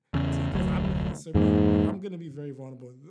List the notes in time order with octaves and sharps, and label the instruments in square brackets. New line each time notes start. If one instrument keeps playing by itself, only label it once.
[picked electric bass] E2 C#3
F1 D2 F#3
[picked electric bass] F2 E3 A#3 [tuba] G#2